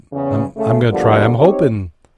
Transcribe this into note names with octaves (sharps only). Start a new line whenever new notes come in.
E2 C#3
C#3 A3
B2 D3 F3 G3 A#3
C4 D#4 G4 C#5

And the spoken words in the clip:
I'm, I'm going to try. I'm hoping